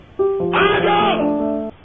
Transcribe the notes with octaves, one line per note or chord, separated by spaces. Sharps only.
G4
F3
G4
F3
A3
D4
A3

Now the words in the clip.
آ جاؤ۔